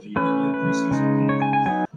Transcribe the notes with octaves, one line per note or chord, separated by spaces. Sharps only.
E3 A3 C#4 B4
B4
C#3 G#3 D#4
C#5
G#5
G#5
F#3 B3 D#4 G#5